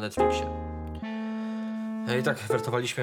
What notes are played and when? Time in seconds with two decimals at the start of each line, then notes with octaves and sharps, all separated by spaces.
0.17 D#2 C4 G#4
1.02 A3
2.50 A4